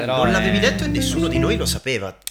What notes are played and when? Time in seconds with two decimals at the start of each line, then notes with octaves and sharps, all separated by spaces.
0.23 B1 A2 F3 A3
0.52 G3
0.79 B1 A2 F3
0.86 D4
0.97 C4
1.16 E4
1.35 D2 C3 F3 E4